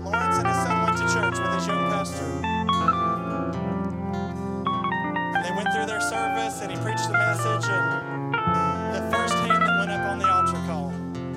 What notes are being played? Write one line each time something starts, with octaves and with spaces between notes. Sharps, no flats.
A#4
C#4 A4
G4
E4
A4
A4
F3 A#4
A#4
E4 C#5
C#3 D5
C#3
A3 A5
C#6
E3
E6
D6
C#4
G3
G3
G3
G3 C#6
C#6
A#5
D4
A#5
G5
G3 A5
G5
D4
F5
C#4 G5
E3
E3 A5
F5
E3
D5
C#3 A#4
C#3
A#4
E3 A4
A3
A#3 C#5
D5
A#3 E5
E5
F5
F3 G5
E4 E6